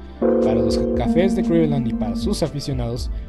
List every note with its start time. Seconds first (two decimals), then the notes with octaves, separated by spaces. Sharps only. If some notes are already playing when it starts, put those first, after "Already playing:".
0.22 A#3 E4 F#4 A4 B4 C5
1.06 A3 A#3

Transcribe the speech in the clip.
para los cafés de Cleveland y para sus aficionados,